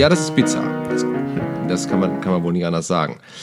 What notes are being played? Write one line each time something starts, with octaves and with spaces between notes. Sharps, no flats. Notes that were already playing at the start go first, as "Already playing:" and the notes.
D#3
F#3 B3 D#4 F#4
D#3
F#3 B3 D#4 F#4
C#3
E3 G#3 C#4
C#3
E3 G#3 C#4
E3